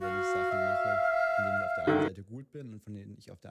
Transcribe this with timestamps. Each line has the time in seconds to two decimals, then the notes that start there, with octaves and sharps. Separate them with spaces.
0.01 F#4 F5
0.51 E5
1.87 D3 D#3